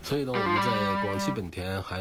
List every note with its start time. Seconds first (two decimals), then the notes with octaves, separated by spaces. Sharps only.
0.35 G3
0.45 F3
0.56 G3